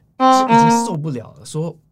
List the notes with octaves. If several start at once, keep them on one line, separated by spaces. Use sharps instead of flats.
C4
A#3